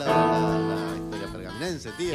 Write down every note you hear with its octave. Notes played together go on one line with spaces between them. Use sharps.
E3 A3 B3 E4